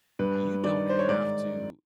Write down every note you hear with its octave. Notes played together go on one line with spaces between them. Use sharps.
G2 B4
D#3 D5
C5
C#5
G#2 D5